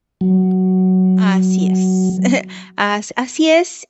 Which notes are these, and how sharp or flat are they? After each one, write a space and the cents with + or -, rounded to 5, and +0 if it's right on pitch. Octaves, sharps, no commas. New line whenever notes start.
F#3 +10